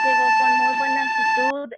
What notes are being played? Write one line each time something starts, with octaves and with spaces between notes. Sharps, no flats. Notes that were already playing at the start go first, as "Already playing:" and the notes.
Already playing: A5
A5